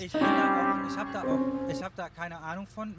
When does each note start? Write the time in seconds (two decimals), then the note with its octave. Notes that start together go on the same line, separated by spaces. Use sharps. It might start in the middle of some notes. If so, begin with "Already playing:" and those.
0.14 D#4
0.21 G3 C4 C#4 G4
1.23 C4
1.31 C#4